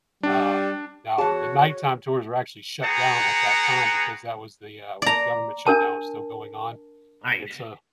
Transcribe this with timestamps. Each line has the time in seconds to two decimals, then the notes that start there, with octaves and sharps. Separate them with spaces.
0.23 G3 D4
1.18 E2 F#4 G#4 C#5 A5
2.84 B3 F#4 G#4 F#5 G5 A#5
5.02 D5 A#5
5.67 D4 A#4 A5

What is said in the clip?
Um, now the nighttime tours were actually shut down at that time because that was the uh, when the government shutdown was still going on. Right. So